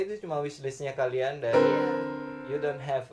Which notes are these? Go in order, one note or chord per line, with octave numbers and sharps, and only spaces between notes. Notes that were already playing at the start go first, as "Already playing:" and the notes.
D3 C4 A#4 B4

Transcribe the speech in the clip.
itu cuma wish listnya kalian dan Iya. You don't have